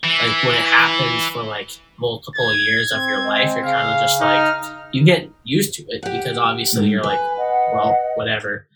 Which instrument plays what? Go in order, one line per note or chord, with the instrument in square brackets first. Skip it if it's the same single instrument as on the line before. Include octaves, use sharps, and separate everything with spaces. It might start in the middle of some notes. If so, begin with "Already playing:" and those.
[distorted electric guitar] E3
[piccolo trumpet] G#6
[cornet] C4
[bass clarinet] G#3
[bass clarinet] C#3 [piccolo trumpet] F5
[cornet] D#4 [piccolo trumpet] F6
[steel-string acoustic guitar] G4 F#5
[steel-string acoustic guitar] B4 [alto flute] G#5
[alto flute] D#5 [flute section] F#5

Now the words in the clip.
like when it happens for like multiple years of your life, you're kind of just like, you get used to it because obviously Mhm. you're like, well, whatever.